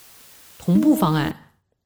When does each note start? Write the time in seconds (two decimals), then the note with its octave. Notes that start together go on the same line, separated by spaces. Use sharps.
0.75 D#4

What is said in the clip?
同步方案，